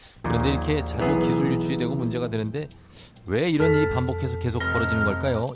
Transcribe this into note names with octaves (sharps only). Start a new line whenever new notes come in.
A#1 D#2 A#2
B1 E3 B3 G#4
F2 A4 F6 B6
F1 F6 A#6 G7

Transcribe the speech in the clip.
그런데 이렇게 자주 기술 유출이 되고 문제가 되는데 왜 이런 일이 반복해서 계속 벌어지는 걸까요?